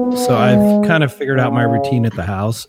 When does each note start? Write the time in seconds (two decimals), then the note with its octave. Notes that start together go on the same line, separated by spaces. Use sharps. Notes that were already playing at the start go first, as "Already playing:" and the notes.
Already playing: B3
0.34 G#3
1.34 C#3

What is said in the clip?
So I've kind of figured out my routine at the house.